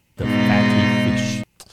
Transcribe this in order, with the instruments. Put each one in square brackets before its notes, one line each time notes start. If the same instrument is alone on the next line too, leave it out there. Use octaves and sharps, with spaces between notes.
[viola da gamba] G#2 B2 D#4